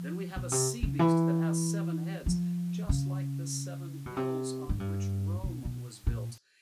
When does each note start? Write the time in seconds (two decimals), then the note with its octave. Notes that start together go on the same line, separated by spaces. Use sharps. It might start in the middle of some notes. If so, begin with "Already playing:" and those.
Already playing: F3
0.36 B2
0.52 C3
0.83 C#3
0.99 E3
2.26 F3
2.89 C#3
4.06 B2
4.17 C3
4.69 G#2
4.80 G2
5.44 B2
5.65 B2
6.07 A#2